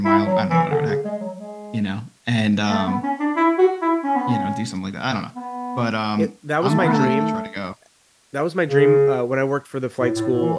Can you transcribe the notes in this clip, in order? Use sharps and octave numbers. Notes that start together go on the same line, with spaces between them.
E4
F#3
E3
D3
C#3
G#3
F#3
G#3
A3
B3
C#4
D4
E4
F#4
E4
C#4
B3
C#4
B3
A3
B3
A3
C#3
A2
A2
A2
E3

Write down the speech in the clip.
mile I don't know whatever the heck you know and um you know do something like that I don't know but um It- that was I'm my really dream. try to go that was my dream uh, when I worked for the flight school